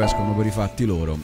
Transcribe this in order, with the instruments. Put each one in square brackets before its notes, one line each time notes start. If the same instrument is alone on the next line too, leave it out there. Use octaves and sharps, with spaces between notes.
[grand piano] A#2 E5 A5 D7 F7